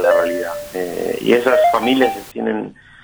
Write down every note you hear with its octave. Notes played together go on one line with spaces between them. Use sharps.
C5
D5
D#5
F5
G5
G5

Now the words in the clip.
la realidad. Eh, y esas familias tienen